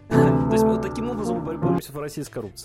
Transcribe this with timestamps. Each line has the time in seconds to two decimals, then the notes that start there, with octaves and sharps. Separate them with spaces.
0.11 D2 C3 E3 A3
0.49 A3
1.25 A#3
1.62 C#3 F3